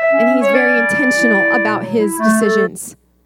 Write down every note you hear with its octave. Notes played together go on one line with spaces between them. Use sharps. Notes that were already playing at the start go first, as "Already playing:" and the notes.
Already playing: E5
C#4
C#4
C#5
C#4 D5
G3
C#4
E4
E4
B2
F#3
E4
A3
A3 A4